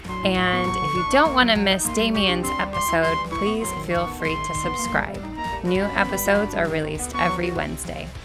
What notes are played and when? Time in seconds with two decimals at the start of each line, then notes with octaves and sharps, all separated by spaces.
0.09 F#3 C6
0.23 A2
0.38 A2 C#6
0.53 B3
0.68 F#3
0.82 D3
0.97 D4
1.12 A3
1.26 A#3
1.41 F#3
1.56 F#3
1.71 D#4
1.85 A#3 C6
2.00 G3
2.14 G4 C#6
2.29 D4
2.43 C4 C6
2.58 G3
2.73 G4 C6
2.88 E4
3.02 G3 C6
3.17 E3
3.32 E4 C#6
3.47 B3
3.61 F#3 C6
3.76 D#3
3.91 D#3 C#6
4.06 B3
4.20 G#3 C6
4.35 D#3
4.50 D#3
4.64 B3
4.79 A#3
4.94 G3
5.08 G3
5.23 D#4
5.37 A#3 A#5
5.52 G3
5.67 F#4 B5
5.82 C#4
5.96 B3
6.11 G3
6.26 F#4
6.41 D4
6.55 G3
6.70 D#3
6.84 D#3
6.99 B3
7.14 B3 C#6
7.29 F#3
7.43 F#4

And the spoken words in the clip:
And if you don't want to miss Damian's episode, please feel free to subscribe. New episodes are released every Wednesday.